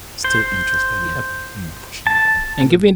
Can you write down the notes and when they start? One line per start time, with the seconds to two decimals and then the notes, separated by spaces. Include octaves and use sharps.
0.24 C5
2.07 A5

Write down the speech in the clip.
still interested in, Yeah. you know, pushing the work. and giving